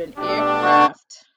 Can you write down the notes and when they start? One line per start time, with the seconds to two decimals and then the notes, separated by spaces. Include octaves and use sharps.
0.17 B2 A3 D4 G4
0.27 A4
0.37 G4
0.62 F#4